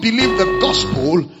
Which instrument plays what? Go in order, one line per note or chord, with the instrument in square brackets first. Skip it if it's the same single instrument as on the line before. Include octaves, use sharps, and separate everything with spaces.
[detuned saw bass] G1 [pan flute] F#4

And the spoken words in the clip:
believed the gospel,